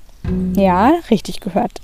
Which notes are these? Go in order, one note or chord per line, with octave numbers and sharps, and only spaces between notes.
E2 F#3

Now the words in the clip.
Ja, richtig gehört.